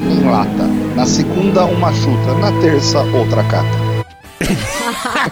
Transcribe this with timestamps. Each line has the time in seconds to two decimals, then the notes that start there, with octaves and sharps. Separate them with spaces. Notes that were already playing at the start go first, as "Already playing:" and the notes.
Already playing: A#2 F#3 A3 C4 G#4 G#5
0.28 G#2 D#3 G#3 B3
0.95 G2 E3 G#3 A4 A5
1.28 A4 A5
1.61 A2 E3 A3 B4 B5
1.94 B4 B5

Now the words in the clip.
nem lata. Na segunda, uma chuta. Na terça, outra cata.